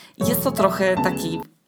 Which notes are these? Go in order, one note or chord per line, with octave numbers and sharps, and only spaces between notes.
E2 B2 F#3 A3 C#5
E5
D2 C#3 G#3 B3 A5